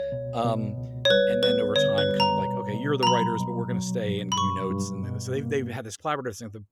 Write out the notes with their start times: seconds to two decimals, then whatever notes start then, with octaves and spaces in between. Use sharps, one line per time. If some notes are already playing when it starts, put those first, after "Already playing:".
Already playing: C#2 C#5
0.12 B2
0.45 B2
0.78 C#2
1.05 C#5
1.10 G3 B4
1.43 B3 B4
1.76 D3 C#5
1.98 B4
2.09 G3
2.20 A#5
2.41 B2
2.74 B2
3.03 A#5
3.07 F#3 B5
3.40 B2
3.72 F#3
4.05 G2
4.32 B5
4.38 G2 C#6
4.71 G2
5.03 B2
5.36 A#3